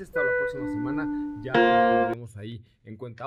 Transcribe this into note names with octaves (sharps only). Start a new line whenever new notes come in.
B4
D4
A#3 F4 C5